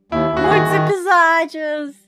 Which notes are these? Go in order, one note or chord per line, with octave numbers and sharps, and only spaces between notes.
D#2 E4
D#2
F#4
G#4
D#3 F#4
D#3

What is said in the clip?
Muitos episódios!